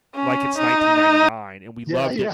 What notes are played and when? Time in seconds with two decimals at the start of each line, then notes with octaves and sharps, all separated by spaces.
0.15 C#4
0.58 D#4